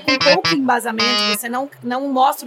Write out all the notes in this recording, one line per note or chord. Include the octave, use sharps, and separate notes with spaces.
C4
E3
F3
E3
G#3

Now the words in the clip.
com pouco embasamento, você não não mostra